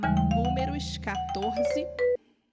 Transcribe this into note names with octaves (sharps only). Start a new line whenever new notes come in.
D#2 C#3 E3 G3 G#5
G5
F5
F#5
G5
F#5
G5
F#5
D5
C#5
C5
B4